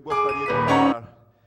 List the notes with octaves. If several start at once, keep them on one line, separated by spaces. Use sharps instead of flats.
G#4 D6
D#7
D#1 B4 B6
C4 C#4 D#4 C#5 F#5 A#5